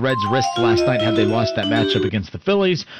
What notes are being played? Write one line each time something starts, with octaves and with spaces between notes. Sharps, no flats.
C6
G5
F5
F4
D#5
E4
F#4
E5
D4
G4
F#4